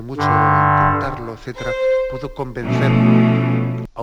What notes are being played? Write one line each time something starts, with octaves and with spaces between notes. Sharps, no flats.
G2 D3
C5
B2 E3 F3 A3 C#4